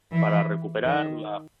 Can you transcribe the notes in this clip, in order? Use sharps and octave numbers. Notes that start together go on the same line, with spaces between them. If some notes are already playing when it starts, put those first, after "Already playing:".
E3
D#3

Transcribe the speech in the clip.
para recuperar la